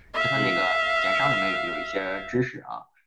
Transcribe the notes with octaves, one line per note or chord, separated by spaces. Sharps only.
E5 F5